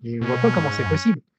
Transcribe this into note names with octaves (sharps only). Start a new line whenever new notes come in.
B2 C#4
G#2
G#2
F#2